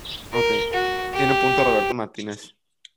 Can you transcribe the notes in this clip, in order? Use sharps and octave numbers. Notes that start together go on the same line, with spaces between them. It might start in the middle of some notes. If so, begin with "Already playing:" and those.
A#4
F#4
G4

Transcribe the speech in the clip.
Ok, tiene un punto Roberto Martínez.